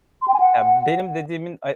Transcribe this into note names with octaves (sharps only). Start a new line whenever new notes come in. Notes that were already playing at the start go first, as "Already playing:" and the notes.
C6
G5
G#5
F#5